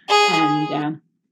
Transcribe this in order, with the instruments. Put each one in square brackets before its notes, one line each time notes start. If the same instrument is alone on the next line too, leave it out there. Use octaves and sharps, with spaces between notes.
[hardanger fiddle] G#4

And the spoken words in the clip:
and uh,